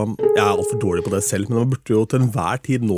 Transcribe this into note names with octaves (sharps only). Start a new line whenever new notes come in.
G#4 A4